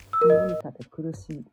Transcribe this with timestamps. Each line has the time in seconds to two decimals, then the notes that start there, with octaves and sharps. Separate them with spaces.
0.13 E6
0.22 A#4
0.30 D#5